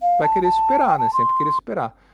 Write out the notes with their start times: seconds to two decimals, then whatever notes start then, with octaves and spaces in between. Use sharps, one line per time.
0.02 F5
0.23 A5
0.44 A5
0.86 G5
0.98 A5
1.13 C6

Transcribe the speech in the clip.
vai querer superar, né? Sempre querer superar.